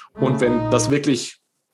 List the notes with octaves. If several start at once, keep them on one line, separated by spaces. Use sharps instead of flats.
C#3 A3
A#1 D#4